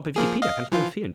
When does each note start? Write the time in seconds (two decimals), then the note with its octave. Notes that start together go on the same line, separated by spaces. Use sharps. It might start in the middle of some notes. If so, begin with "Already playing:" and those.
0.16 F3 A#3 G#4
0.42 D#5 F5
0.72 E3 F3 F4